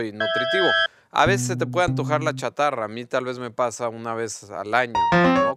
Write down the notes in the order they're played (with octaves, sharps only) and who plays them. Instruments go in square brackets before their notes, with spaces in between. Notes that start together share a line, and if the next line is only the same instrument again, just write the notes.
[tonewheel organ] E5 G6 G#6
[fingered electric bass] B2
C3
[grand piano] A#5
F3
C4
C#5